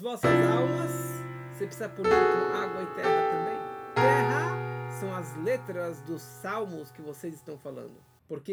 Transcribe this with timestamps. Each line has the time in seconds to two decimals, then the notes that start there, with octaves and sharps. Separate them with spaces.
0.23 C3 F3 D4 E4
2.04 A4
2.11 F#4 G#4
3.04 G4 A4
3.96 B2 G#4 A#4